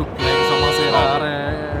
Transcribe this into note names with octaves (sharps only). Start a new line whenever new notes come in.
F#4 A#4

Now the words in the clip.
upplägg som man ser Ja. här. Är